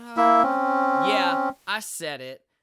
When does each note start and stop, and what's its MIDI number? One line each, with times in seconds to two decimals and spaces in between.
0.17 0.43 58
0.17 0.43 64
0.17 0.43 76
0.43 1.49 60
0.43 1.49 61